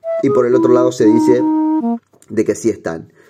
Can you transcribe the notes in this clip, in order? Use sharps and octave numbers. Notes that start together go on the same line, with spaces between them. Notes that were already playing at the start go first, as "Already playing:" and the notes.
E5
G#4
E4
D#4
D#4
A#3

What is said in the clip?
y por el otro lado se dice de que sí están.